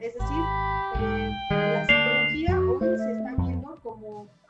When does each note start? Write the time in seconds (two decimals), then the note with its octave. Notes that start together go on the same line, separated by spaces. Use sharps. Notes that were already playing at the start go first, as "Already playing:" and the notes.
0.20 G#1 G4 B5
0.95 B1 G#2 G5
1.50 D#3 G3 G#3
1.89 D2 A#3 D4 C7 F7
2.47 F2 F#4
2.81 A3 C5
2.98 E5
3.22 C4
3.38 F2